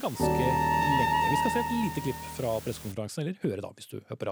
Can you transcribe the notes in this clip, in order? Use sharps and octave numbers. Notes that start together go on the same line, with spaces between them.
D#1 F#4 D5 A5 A#5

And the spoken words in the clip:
ganske lenge. Vi skal se et lite klipp fra pressekonferansen, eller høre da, hvis du hører på